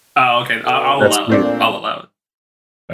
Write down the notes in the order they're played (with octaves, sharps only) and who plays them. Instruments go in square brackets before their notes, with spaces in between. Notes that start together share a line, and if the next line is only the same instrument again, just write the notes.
[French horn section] B2 D3
G3 D#4
[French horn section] A#2 [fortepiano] A3 C4 D4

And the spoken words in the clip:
Oh, okay. I- I'll allow cute. it. I'll allow it.